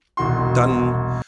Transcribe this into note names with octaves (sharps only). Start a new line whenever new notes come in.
E1 C2 F#4 C6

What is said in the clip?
dann